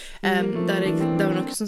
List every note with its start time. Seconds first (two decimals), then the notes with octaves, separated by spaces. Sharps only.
0.23 G3
0.39 A#3
0.54 F3 A3
0.85 E3 D4
1.00 C4
1.16 D4
1.32 C4